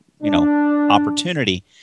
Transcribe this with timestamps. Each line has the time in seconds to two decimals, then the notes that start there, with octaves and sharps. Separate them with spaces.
0.22 D4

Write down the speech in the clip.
you know opportunity